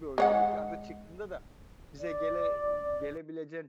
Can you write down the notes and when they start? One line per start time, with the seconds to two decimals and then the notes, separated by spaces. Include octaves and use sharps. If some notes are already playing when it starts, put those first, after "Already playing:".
0.18 G#3 C#5 F#5
2.00 D5